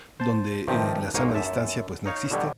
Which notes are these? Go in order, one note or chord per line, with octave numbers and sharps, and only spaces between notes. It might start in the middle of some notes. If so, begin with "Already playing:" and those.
C5 A5
G2 C3 D#3 F3
B1 G#2 A#3 C5 C#5 G#5
F#2 E5 A5
D#4 C#5 F5
B2 D3 F#3 G3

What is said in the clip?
donde eh, la sana distancia pues no existe.